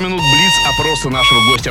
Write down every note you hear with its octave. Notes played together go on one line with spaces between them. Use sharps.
A#5
C#6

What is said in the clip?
минут блиц опроса нашего гостя